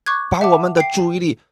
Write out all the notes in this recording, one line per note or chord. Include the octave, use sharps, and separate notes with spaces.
C#6 D6 F#6 G#6
E5 F#5 A5 D6
G5 C7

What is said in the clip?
把我们的注意力。